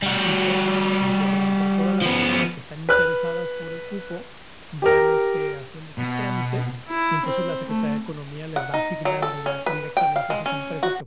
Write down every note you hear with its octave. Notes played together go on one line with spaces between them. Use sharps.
G3 F#4
F3 B3
B4 F6 F#6
G4 A#4
B2
E4
C4
A3
F#5
D#4
F#3
A4
C#4
B4
G5
F5
G#3
C#4
F#4